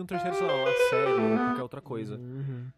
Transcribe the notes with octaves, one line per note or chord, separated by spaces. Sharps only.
F4
G4
C5
B4
B4
A4
G4
A3
B3